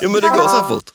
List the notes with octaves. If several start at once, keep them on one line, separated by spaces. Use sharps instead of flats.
E4
C4
F4
G3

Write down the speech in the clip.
Ja, men det går så här fort.